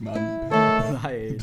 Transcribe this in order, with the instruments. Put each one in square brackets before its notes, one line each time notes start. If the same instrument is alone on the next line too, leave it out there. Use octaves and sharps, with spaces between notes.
[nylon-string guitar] E4
[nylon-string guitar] D#3 A3 C#5 [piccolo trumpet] A4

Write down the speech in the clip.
Mann. Nein.